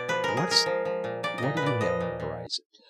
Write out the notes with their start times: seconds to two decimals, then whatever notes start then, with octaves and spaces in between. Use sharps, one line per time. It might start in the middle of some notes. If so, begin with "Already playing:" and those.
Already playing: B2 D5
0.08 F3 B4
0.24 G#3 A#4
0.37 G#4
0.48 G#3 A#4
0.66 F3
0.85 F3
1.04 A#2
1.23 A#2 D5
1.38 A#2 D#5
1.57 B4
1.62 A#2 D5
1.81 F3 D#5
2.01 A#2
2.20 A#2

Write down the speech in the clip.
What's what do you have on the horizon